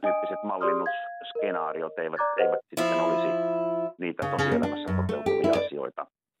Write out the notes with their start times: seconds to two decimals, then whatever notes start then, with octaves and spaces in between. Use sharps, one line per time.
0.03 D4 D#5 G#5 D#6 D7
0.61 G4 G#4 D5 C6 D#6 F6
0.86 F5 G#6
1.35 A#4 D#5
2.16 D5 A#5 D6 F#6 G#6 A6
2.36 G4 G#4 B4 C5 D#5 F#5
2.77 F3 E4
4.22 C#3
4.38 C#3
4.52 A#3
4.63 D4
4.88 F#2
5.09 A3
5.26 G4
5.44 E4
5.55 D5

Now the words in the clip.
tyyppiset mallinnusskenaariot eivät, eivät sitten olisi niitä tosielämässä toteutuvia asioita.